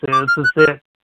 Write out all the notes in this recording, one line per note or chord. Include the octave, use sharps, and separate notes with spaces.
D6
F6
F#6
F6